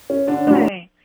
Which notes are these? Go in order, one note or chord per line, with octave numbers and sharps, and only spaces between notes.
C#4
D3 D4
A2 F#3